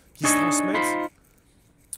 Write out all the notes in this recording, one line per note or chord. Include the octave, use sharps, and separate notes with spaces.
D4 D#4 G#4 A4 C#5 D#5
D#4 F4 C5 B5